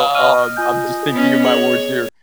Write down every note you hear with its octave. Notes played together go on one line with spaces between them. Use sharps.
D#5 E6 F6 D#7
F4 D#5 G#5 G6
B3 C#4
G#4 C#5 F#7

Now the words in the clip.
Um, I'm just thinking of my words here.